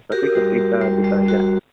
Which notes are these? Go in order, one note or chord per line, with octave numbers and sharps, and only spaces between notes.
F#4 G4 A#4
G3
F#4
G3
G3
F#4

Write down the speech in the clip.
Tapi ketika ditanya